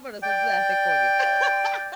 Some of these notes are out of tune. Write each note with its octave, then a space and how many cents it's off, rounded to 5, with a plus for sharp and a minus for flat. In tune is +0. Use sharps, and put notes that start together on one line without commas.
D5 +0 G5 +5